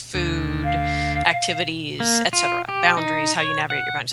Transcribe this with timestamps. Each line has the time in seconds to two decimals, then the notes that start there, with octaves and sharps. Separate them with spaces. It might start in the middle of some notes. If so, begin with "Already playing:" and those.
0.14 D2
0.63 F5
2.00 A#3
2.33 F4
2.69 G4
2.97 D#4
3.39 C#5
3.70 F#5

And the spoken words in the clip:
food activities etc boundaries how you navigate your boundaries